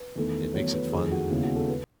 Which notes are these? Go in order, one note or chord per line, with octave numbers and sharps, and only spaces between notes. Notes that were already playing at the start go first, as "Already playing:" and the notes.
Already playing: B4
E2 D#3 A3
E2 D#3 F#3 A3 C#5
B4
E2 D#3 A3 G#4
F#4
D#2 C#3 G#3 B3 E4
F#4
A4
B4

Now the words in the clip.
it makes it fun.